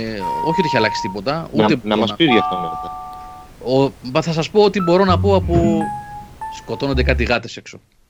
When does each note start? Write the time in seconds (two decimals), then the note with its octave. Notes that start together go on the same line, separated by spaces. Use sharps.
0.20 A#5
2.28 F#5 A5 D6
4.80 E6
5.09 F#2
5.43 D2
5.64 G#3
5.81 G#5
6.41 A5
6.94 C#2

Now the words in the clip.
Όχι ότι έχει αλλάξει τίποτα. Ούτε Να, μπορώ να μας πεις γι' αυτό μετά. Ο, μα θα σας πω ότι μπορώ να πω από... Σκοτώνονται κάτι γάτες έξω.